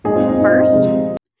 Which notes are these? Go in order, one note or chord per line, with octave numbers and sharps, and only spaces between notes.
A#2 G#3 D#4 G#4
C4 F4
D#4
D#4
C4 F4
D#4
C3 F3 G#3